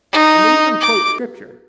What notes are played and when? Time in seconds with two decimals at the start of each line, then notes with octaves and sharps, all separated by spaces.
0.12 D#4
0.81 D6